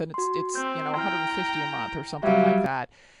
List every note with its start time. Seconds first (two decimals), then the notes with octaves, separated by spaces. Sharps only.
0.14 F#4 C6
0.55 C4 G6
0.97 E4 G5 A#5 F6
2.23 F#3 G3 E5 F5